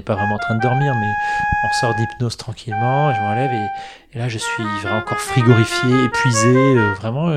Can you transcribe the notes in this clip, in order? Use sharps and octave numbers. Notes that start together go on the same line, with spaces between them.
G#5
F5
G5
G5
G#5
G5
A#4
F4
D#4
F4
G#4
G4
D#4
F4
F4
G#4
A#4
C#5
C5
A#4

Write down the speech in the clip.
pas vraiment en train de dormir, mais on sort d'hypnose tranquillement. Et je me et, là, je suis vraiment encore frigorifié, épuisé. Euh, vraiment